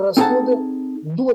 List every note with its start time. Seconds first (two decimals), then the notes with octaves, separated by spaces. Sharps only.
0.17 C4 D#4 G#4 A4 F#5 A5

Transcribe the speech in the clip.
расходы до